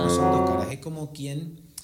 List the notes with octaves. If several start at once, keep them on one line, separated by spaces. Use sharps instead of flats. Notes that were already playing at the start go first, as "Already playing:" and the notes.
Already playing: F2
F#3